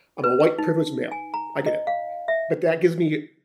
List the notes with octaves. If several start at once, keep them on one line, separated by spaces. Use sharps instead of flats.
B4
D#4
G#5
A#5
D#5
F5
E5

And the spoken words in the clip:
I'm a white privileged male. I get it, but that gives me